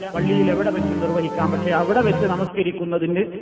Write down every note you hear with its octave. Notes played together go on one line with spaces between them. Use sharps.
D#2 D3 G3 D4
D#4
F2 D3 G3 D4
A4
G2 F3 C5
A#4
F2 C3 D#3 C5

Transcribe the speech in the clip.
പള്ളിയിൽ എവിടെ വെച്ച് നിർവഹിക്കാം. പക്ഷെ അവിടെ വെച്ച് നമസ്കരിക്കുന്നതിന്